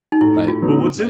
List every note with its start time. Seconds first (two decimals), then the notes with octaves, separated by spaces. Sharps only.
0.12 D#4
0.21 A2 E4
0.48 F4
0.62 F#3 B3 D#4